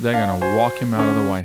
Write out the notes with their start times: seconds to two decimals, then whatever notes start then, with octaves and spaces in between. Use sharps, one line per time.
0.14 D4 F5
0.41 F#4 C5 G#5
0.96 D3 C#4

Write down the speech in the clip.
They're going to walk him out of the White